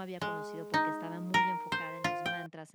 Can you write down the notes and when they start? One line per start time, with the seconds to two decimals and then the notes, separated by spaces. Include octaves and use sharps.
0.21 G#3
0.74 D#4
1.34 A#4
1.72 C5
2.04 F4
2.26 G5